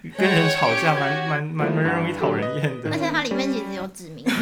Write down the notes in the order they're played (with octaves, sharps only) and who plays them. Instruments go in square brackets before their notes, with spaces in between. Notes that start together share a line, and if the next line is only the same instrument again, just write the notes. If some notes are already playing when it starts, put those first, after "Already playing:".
[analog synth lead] G#3 [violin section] C#5 [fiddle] F#5 G5
[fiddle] C#4 G4 [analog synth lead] D7
[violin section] F#4 [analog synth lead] G#6
[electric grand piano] F3 G3 A3 A#3 E4
G2 E3 F#5
D3 F#3 G4 A4
B4 D#5
D#3
G3 C#4